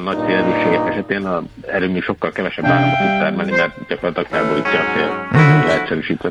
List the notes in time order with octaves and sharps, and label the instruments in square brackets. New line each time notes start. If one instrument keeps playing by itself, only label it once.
[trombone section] G2 A#2 D#4
[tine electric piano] C3 C#4 D4 [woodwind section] E5 F5 G5
[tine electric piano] G3
[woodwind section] C5
[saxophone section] E3 A3 C#4
[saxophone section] G#2 F#3 [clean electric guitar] C#4
[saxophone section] D3 F3 F#3 [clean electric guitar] E4 F#4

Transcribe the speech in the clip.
nagy szélerőségek esetén az erőmű sokkal kevesebb áramot tud termelni, mert gyakorlatilag felborítja a szél uh-huh. leegyszerűsítve.